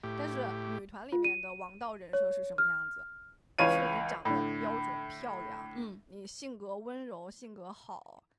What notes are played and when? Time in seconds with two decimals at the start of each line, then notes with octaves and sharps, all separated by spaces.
0.04 A2 G4
1.12 F4
1.24 D#7
2.13 C#5
2.58 F6
3.58 C#2 E3 C#5 F5 D#7
4.25 A2 D3